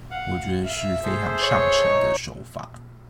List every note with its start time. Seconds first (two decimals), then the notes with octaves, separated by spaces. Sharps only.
0.11 F5 F#5
0.65 E5 F5
1.03 G#4 A4 C5
1.42 C#5
1.81 D#4